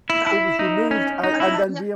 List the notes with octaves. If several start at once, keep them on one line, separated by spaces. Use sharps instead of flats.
E4
E4
D#4
C#4
D#4
E4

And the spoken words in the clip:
that it was removed and, and then yeah.